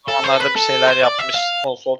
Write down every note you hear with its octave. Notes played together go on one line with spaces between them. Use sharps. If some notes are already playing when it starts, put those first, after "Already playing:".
A4
C5
A4
B4
A4
C5
D5
E5
F5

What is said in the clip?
zamanlarda bir şeyler yapmış, konsol